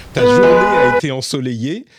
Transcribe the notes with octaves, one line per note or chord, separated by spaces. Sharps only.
B3 B4
G#3